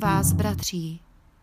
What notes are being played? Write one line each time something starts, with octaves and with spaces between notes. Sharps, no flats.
E3
C3
F#2